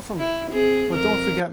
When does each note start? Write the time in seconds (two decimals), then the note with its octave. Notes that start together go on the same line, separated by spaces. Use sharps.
0.19 E4
0.51 C4 G#4
0.92 F2 A#4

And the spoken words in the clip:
from it, but don't forget